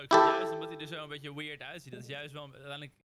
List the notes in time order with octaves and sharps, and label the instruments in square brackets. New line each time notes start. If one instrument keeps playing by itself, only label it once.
[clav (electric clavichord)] E4 G4 A4